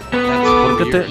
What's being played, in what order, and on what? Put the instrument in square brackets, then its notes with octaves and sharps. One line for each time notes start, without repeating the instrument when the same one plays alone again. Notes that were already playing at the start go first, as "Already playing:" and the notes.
[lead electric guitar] B3
[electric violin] A4 D6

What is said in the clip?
¿Por qué, te.